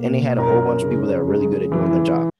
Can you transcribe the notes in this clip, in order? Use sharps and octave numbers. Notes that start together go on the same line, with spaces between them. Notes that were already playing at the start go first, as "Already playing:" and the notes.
Already playing: B2 A#3
F#2 A#4
C#3
G#3
E3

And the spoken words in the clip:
and they had a whole bunch of people that are really good at doing their job.